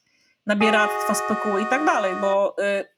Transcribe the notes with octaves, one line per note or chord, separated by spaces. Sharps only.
F#4 G#4 D#5